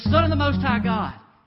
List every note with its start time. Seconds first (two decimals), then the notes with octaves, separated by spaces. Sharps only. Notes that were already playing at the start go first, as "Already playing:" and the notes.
0.06 F#1 F#2 C#3 G#3
0.53 F#3
0.69 G#3
0.84 F#3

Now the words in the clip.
Son of the Most High God?